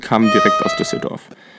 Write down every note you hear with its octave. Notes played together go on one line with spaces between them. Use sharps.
D#5
E5